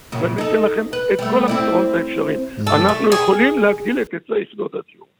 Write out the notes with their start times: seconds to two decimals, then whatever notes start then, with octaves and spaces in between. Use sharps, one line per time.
0.12 F#2 A#2 C#3
0.38 D#4 A4
0.93 B4
1.19 G3 A3
1.48 C4 E4 D5
2.67 A4
2.89 A3
3.12 G#4